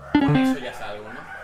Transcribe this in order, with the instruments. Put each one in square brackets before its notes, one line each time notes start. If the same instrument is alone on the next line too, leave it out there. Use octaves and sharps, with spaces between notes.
[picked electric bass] D4
C#4
D3
C4